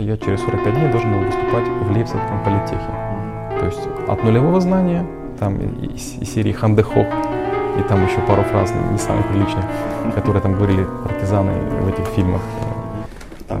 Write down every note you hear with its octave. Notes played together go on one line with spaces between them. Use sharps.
B2 F4
F#4
B2 F4
F#4
F4
B2 F#4
F4
B2 F#4
F4
B2 F#4
F4
F#4
B2 F4
F#4
B2 F4
B2
E3
A2
A4
E3
A4
E3
E3
A2
E3
E3
G4
C3 G#4
D#3 G4
D#3 F#4
C3 F4
C3 C#4
C3
D#3
D#3
B2
B2
B2
B2
B2
B2
B2
B2
A#2 D4
A#2 D#4
A#2 F#4
G4
A#2 G#4
A#2 G4
A#2 F#4
F4
A#2
E4
A#2
A2 F4
E3
A2 E4
D#4
E3 E4
E3 D#4
E3
D4
A2
C#4
A2
B2 C4
B2
B3
A#3
B2 B3
A#3
B2
B2 D4
B2 D#4
B2 A3
B2 A3
A2 A3
E3
A#3
A2
A#3
E3
E3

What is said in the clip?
я через 45 дней должен был выступать в Лейпцигском политехе. Угу. То есть от нулевого знания, там из, из серии Хандехох, и там еще пару фраз не, не самых приличных, которые там говорили партизаны в этих фильмах. Там